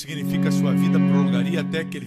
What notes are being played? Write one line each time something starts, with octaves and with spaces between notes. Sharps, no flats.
C#3 F#3